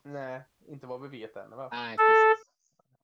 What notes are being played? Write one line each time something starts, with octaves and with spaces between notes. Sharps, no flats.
A4